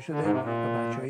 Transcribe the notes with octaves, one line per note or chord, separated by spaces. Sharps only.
D3
G#2
C3
A#2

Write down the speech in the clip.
شده و بچه های